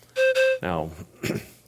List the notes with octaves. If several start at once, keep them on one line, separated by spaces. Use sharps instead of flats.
C5
C5